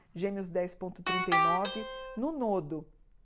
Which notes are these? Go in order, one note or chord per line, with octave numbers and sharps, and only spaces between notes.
F#4
G4
C5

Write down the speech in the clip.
Gêmeos 10.39 no nodo.